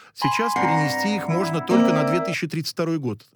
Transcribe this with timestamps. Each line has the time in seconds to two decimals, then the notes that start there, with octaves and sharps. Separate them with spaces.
0.22 G#5 B5 C6
0.56 G2 C4 F#5 A#5 C7
1.27 E4
1.70 A#3 C4 D5 E5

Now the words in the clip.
Сейчас перенести их можно только на 2032 год.